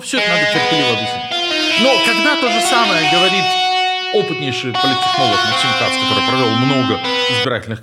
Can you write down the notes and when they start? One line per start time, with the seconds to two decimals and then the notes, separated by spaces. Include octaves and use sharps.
0.17 G#3
0.55 B3
1.31 F4
1.50 D#4
1.70 E4
2.46 F4
2.65 F#4
2.85 D#4
3.03 F#4
4.75 F#4
5.02 F#4
5.14 F4
5.32 F#4
5.52 C4
7.04 B3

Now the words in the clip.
все это надо терпеливо объяснять. Но когда то же самое говорит опытнейший политтехнолог Максим Кац, который провел много избирательных